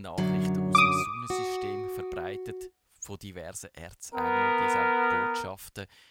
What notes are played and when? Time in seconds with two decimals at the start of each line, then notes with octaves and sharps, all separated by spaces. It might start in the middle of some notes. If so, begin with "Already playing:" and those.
0.18 F#2 D3 F#3
0.75 D6 D#6
1.30 F#4
4.15 B3 A#4